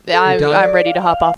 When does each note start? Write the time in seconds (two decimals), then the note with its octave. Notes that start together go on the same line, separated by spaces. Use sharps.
0.13 A4
0.51 D5
0.86 F5
0.94 G5
1.02 F5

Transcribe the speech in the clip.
I'm. I'm ready to hop off